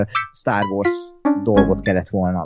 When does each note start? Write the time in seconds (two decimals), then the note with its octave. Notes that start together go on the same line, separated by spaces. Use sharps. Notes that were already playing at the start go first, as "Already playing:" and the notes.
0.15 D6 E6 G6 B6 C#7
0.62 B5
0.85 F4 B6
1.25 C#4 D4
1.55 G1 G2 G#3 C#4 G#6
1.86 A6